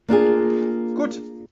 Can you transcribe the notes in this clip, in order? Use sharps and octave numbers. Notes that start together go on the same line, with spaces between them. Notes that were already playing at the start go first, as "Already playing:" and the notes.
A#3 D4 F4 G#4